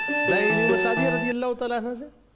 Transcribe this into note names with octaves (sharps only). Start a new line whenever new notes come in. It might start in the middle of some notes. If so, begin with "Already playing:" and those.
Already playing: A5
D4
F#3
E3
F#3
E3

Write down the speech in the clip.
علیم سعدیہ رضی اللہ تعالیٰ عنہ سے؟